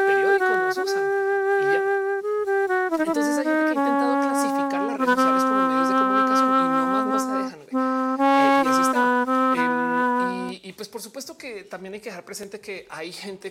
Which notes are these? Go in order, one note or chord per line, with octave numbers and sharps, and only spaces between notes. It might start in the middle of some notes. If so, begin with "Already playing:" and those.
Already playing: G4
F#4
F#4
G4
G#4
G4
F#4
E4
D#4
E4
D4
D#4
C#4
C4
B3
C4
C4
C#4
C4
B3
C4
B3